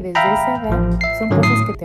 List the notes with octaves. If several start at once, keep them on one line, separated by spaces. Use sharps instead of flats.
E5 F5 G5 A#5 B5
A1 F3
E5 C7
G#2 D3 D#3 F#3 C#4
A2 D#6 C7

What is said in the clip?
desde esa edad son cosas que te